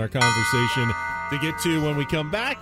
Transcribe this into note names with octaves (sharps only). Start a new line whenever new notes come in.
A#5 D6 D#6 F#6 B6 C7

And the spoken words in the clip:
our conversation to get to when we come back